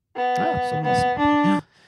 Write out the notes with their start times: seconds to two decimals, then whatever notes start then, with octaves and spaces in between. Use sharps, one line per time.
0.16 B3
0.83 B3
1.18 D4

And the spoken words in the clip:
Ja, såpass, ja.